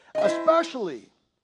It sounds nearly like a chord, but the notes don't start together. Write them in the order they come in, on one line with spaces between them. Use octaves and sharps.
D#5 G#5 E5 C5 E4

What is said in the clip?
especially